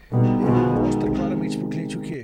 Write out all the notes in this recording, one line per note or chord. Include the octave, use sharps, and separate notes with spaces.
B2 D3 G3 B3 D#4
B2 F3 B3 F4 G#4
D#3 G#3 B3
C3 D#3 G#3